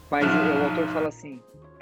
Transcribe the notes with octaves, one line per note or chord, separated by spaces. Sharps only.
B1 G#2 F3 E5 F6 F#6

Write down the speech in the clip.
Mas é, o autor fala assim: